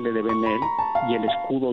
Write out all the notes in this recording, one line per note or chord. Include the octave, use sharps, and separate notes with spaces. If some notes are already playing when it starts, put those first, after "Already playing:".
Already playing: C#6
C#6
B5
A#5
A5
F5
F5